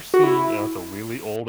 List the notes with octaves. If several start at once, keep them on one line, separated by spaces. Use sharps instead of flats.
F#4
E4